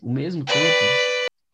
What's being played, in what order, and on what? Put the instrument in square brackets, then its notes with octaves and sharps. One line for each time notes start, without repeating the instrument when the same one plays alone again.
[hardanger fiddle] B4 D5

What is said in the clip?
Ao mesmo tempo,